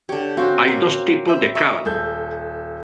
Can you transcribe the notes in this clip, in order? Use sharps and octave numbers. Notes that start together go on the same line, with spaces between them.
D3 G4 C#5
C4 C#4 F#4 F5 C#6
A#3
C5 E5 B5
D#5 E5 A#5 B5 C#6
D#1 G#4 A4 G6